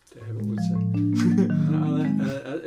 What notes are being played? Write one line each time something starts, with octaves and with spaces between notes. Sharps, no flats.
A2
G#3
F3
A2
D4
A#3
F#3
D#3
D#4
C4
G#3